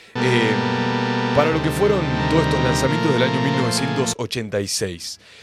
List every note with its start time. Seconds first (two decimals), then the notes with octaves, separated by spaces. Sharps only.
0.15 B2 G3 A#3 A4
1.51 D2 C3 D#3 G3
2.19 A#4
2.87 A#2 F3 A3
3.54 C5
3.77 G#4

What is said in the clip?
eh, para lo que fueron todos estos lanzamientos del año 1986.